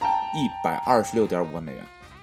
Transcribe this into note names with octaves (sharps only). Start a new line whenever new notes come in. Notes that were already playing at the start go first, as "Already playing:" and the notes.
G5 A5 A#5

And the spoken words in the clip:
一百二十六点五万美元，